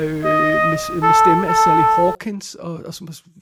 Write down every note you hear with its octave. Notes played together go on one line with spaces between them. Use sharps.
D#5
A4
A4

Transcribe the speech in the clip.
øh, med, med stemme af Sally Hawkins, og, og som var